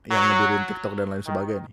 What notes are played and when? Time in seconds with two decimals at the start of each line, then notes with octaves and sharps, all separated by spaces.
0.11 F#3
1.26 D#3